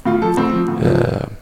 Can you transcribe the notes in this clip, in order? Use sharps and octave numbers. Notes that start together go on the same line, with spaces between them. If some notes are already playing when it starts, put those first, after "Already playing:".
A2 F4
F3 A4
A2 C4
F3
A2
F3